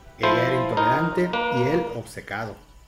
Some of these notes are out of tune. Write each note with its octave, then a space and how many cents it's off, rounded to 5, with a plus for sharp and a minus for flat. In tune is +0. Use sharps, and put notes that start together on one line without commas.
F3 +0 E4 +0 C5 +0
D#4 +0 A#4 +5
A#3 +0 B4 -40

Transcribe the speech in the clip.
ella era intolerante y él obcecado.